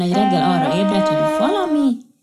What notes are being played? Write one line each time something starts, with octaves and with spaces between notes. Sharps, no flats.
C4
D#4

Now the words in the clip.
egy reggel arra ébredt, hogy valami